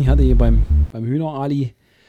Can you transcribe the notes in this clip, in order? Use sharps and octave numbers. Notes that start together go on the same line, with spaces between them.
B1
F#1
G1
D2